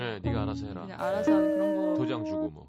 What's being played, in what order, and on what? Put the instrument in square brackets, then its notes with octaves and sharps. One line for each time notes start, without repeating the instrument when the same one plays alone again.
[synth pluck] E2 A#2 C#4
[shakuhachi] D5
[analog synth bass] D#4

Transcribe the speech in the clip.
네, 네가 알아서 해라. 그냥 알아서 네. 하는 그런 거 도장 주고 뭐.